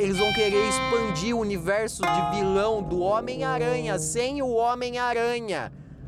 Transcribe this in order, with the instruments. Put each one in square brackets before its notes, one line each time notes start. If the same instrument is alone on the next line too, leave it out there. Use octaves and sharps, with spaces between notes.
[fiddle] G5
C4
[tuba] D#3 [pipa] F4 G#4
[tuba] F#1
D#3